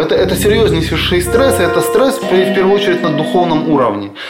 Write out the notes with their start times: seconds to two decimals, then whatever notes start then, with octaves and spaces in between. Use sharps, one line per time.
0.16 C2 F#2
1.26 F4 A#4
2.22 G3 B3 D#5 F5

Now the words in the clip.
Это, это серьезнейший стресс, и это стресс в в первую очередь на духовном уровне.